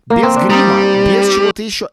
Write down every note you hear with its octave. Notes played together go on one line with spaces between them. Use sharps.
A#3
C4
D4
G3 D#4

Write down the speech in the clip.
Без грима, без чего-то еще.